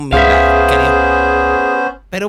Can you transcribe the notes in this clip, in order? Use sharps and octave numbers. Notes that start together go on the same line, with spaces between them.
C#2 B3 C#4 G#4 C5 E5 F5